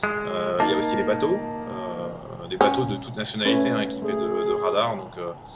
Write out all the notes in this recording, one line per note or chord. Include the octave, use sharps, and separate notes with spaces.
G#3
A#3 D#4 A5
C#4
A3 C#4 B4 C#5
A3 G#4